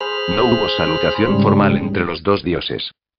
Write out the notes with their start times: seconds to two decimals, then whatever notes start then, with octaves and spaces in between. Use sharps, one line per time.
0.01 G#4 C5 B5 F6
1.29 G#2 C#3 G3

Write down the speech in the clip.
No hubo salutación formal entre los dos dioses.